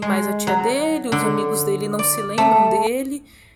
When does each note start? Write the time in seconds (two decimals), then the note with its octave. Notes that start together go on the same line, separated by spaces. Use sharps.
0.02 G#3
0.47 F#3
1.12 D3
1.99 D5
2.38 A3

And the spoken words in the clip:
mais a tia dele, os amigos dele não se lembram dele.